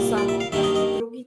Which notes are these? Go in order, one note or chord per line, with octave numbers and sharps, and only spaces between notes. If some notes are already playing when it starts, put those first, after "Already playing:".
Already playing: C2 A#2 G3 A#3
D5
E5
F5
G2 D#3 G3 A#3 E5
D#5
D#5